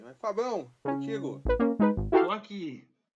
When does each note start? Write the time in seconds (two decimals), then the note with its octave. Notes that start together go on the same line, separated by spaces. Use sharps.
0.85 C#3 C#4
1.45 A1 B4
1.59 A#3 C#4
1.79 G#3 D#4 B4
1.97 G#1
2.12 E4 F#4 G4 A4 F5